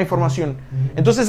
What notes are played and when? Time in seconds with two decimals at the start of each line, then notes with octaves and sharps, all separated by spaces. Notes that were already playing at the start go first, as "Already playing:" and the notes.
0.10 C3
0.71 C3
0.84 D3
0.97 C3